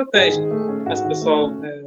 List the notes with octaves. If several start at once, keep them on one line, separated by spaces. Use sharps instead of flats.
G#2 G#3 G#4
D#3
A3
C#4
G#2 F#4
D#3
A3
C#4